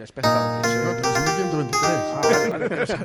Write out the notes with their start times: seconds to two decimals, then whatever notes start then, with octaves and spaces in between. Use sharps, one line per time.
0.23 A#2 D#4
0.64 A#3 F4
1.04 G4 A#4
1.15 F4
1.27 G4
1.43 F4
1.73 G#4
1.83 D#4 G4
2.23 G4 A#4
2.33 F4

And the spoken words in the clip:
espectadores. No, 3.123. Ah, vale, vale, pero